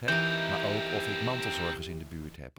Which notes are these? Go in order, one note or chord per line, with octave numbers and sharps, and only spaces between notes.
E3 C4 D#4 G4 A#4 G6